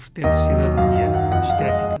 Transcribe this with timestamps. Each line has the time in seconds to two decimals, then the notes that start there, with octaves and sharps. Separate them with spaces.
0.24 D#2 D#5
0.51 F#3
0.77 F#2 F5
0.95 F5
1.04 D#3
1.14 F#5
1.31 F2 F#5
1.50 F5
1.59 G#3
1.68 D#5